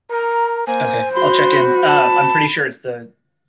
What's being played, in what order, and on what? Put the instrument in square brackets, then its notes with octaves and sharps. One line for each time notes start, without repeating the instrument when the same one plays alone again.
[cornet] A#4 [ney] A#5
[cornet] A#3 [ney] C5 [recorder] G#5
[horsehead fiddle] F#4 [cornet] B5 [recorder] C6
[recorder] A5